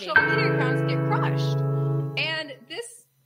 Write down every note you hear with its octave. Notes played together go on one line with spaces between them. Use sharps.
C#3 E3 A4 A#5 G6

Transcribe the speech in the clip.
social media accounts get crushed. And this